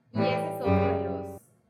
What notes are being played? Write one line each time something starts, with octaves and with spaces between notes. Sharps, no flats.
A2 E3 G3
F#2 C#3 G3